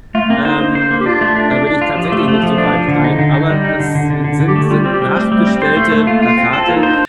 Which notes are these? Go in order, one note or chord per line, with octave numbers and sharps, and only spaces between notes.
A3 F4
A#3 C4
D#4 C5
A#3
C5
A#3
G4
D4 F4
A3
D4
D4
D4
F4
F3 G4
A3
A3
F3
D4
F3
D3
D#4
D3
D#4
G3
D#4
D3
D3
D3
D3
D3
G4
A3
G3 F4
C4
G4
G3
A3 C4
G3
C4
C5
A3
A3
A#3 F4
F4
C4
A4
A#3 F4
D#4
C5
D4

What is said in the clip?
Ähm, da will ich tatsächlich nicht so weit rein, aber das sind, sind nachgestellte Plakate,